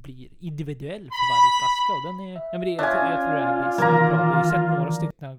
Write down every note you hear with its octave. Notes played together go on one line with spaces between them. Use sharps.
B5
E5
D4 F4 C#5 E5 G#5
C#4
D#3 E3 F#3 A#3 A#5